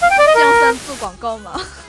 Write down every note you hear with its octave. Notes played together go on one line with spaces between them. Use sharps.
F5
G5
D5
D#5
A#4